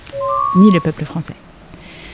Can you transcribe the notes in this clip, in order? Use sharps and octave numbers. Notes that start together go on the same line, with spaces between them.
C#5
C6
D6
C#6